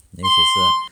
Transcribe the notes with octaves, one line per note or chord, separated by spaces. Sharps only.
C6